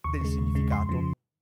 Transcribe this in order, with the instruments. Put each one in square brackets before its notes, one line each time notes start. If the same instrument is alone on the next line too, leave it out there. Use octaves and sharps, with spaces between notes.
[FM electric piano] D#2 C#6
C#3 G#3
D#2
C#3 G#3
F2 C6
C#3 F3